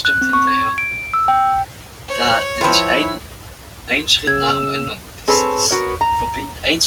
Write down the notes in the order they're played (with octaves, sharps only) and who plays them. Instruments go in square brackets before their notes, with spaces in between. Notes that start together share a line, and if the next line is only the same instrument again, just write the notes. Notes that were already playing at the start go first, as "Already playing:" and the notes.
[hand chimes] F#6
C4
C#6
G#6
D7
E6
G5
[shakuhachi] C5 [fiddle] C#5
[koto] F3 F4 [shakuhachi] E4 [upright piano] B4 G5 B5
[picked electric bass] C#3 [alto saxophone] G#4 [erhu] E6 [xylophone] G#6
[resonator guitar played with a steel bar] C4 G#4 A4 B4 C#5
B3 F#4 A#4 C#5
A#5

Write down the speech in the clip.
stimmt hinterher. Da, das ist ein, ein Schritt nach dem anderen. Das, das verbind, eins